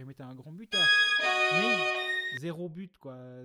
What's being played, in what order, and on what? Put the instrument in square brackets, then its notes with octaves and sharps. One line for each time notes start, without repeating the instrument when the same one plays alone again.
[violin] D#6 G#6
F#4 D#5
A#6